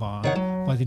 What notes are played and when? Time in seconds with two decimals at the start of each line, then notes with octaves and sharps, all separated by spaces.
0.24 D#3 C#5 F#5
0.36 F#3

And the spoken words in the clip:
waren, weil sie